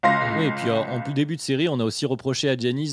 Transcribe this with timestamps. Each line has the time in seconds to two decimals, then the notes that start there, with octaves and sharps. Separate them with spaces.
0.03 C#2 F5 C6 A#6